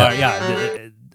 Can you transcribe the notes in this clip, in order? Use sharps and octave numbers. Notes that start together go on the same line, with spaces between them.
G3
G3 F#5
F#3 G4
G3 A4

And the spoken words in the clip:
maar ja, de- eh,